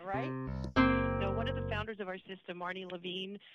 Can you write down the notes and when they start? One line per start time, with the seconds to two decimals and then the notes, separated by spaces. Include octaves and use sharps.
0.14 C3
0.47 C2
0.76 F#1 A#3 C4